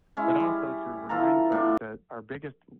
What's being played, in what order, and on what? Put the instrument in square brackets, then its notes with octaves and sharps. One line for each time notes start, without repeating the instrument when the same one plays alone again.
[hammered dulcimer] G#3 C#4 E4
G3
E3 F4 A4 A#5
A2 B3 D4